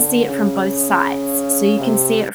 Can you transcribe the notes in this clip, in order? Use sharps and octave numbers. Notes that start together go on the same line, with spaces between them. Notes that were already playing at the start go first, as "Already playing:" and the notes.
Already playing: D3
C#3
C3